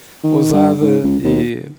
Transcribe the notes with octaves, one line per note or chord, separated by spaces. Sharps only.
D#3
G2
G#2
C#2
D#2